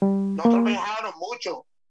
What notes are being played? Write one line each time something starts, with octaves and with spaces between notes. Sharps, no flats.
G3
A#3